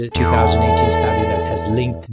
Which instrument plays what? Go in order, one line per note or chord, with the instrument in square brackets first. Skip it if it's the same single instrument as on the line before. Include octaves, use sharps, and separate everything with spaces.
[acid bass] E2 [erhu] A4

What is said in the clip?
a 2018 study that has linked